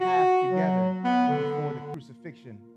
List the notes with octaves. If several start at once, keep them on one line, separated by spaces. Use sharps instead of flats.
F#4
F#3
B3
D3